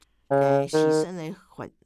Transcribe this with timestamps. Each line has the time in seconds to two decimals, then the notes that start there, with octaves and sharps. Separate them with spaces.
0.31 C#3
0.73 D#3